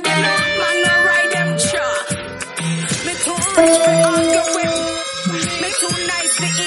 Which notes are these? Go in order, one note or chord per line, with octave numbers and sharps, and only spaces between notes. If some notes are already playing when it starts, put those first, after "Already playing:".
D#4
D5
E4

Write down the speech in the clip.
them no nice